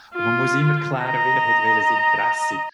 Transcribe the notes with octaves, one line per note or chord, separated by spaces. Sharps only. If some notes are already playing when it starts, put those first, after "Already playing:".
F4
D#5 A#5